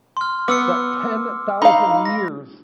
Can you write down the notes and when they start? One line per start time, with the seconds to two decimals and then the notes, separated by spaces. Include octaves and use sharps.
0.17 C6 F6
0.48 B3 D6 E6 C#7
1.62 D#4 F5 B5
2.05 A#6